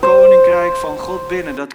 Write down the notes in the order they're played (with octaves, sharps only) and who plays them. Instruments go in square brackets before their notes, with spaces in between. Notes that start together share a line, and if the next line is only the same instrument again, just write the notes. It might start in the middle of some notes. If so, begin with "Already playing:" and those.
[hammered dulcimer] C5